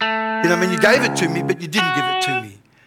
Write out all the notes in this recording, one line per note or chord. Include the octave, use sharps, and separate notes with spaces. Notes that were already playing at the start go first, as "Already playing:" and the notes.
A3
C#2
F#4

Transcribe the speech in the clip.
You know, I mean, you gave it to me, but you didn't give it to me.